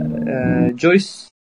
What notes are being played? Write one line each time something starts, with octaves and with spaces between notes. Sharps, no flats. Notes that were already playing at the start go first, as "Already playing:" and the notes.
Already playing: D#3 A#3 D4
A2 F3 C4 D#4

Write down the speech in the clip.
آه، جويس